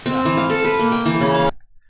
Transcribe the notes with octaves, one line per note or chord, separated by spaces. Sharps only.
C4
E3
F5
A4
B4
A#3
G5
E3
C#3
F5